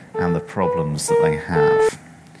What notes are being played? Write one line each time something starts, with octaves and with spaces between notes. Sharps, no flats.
A4
B4
A#4
A4